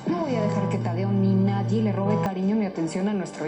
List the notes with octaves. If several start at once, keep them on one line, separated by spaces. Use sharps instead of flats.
A#2 E3
E3